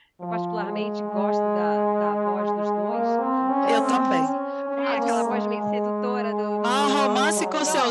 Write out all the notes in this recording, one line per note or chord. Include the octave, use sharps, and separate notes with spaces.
F3
G#3
G#3
A#3
C4
C#4
C4
C#4
C#4
A#3
G#3
G#3
F#3